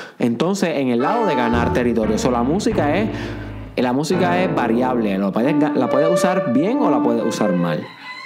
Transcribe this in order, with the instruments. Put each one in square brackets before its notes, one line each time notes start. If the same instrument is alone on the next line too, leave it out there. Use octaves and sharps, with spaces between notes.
[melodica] D4 [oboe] A4
[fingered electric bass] E2 G2 E3 [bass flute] F#4
[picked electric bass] C#2 F#2 [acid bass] A#3
[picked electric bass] G#1 D3 D4 [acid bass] A#2
[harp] A1 C4 A4 B4
[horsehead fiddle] D4
D5
D4
C5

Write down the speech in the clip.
entonces en el lado de ganar territorio. Eso la música es la música es variable, la puedes usar bien o la puedes usar mal.